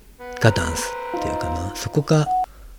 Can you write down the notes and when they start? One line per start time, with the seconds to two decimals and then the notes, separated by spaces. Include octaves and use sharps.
0.20 B3
0.44 C4 B4 A#5 F#6
1.14 D#4 F4
2.26 F#5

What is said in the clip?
がダンスっていうかな。そこが